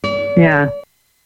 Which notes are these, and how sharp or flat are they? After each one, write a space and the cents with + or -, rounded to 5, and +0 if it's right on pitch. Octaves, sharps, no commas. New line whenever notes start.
D5 -40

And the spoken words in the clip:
yeah.